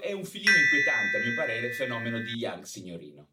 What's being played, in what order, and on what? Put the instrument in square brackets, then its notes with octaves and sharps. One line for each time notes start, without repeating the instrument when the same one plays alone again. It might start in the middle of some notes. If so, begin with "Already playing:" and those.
[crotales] G6 A6 D#7 [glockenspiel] B6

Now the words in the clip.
è un filino inquietante, a mio parere, fenomeno di Young Signorino.